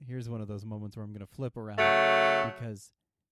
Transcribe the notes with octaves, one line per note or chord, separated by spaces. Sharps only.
C#3 F#3 A3